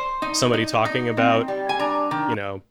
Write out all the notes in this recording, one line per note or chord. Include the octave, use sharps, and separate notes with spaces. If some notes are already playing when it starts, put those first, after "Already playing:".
Already playing: C5
D#4
D#4
D#4
C4
G3
G#5
D4 A#5
D#3